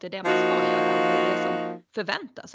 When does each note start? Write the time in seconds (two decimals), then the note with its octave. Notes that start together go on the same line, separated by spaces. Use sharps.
0.25 F3 A#3 D#4 F#4